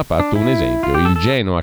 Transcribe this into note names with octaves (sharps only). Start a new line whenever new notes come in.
D4
E4
F4
G4
A4
A4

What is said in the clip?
ha fatto un esempio. Il Genoa